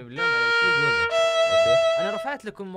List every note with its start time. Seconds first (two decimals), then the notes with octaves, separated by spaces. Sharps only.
0.18 A#4
1.12 E5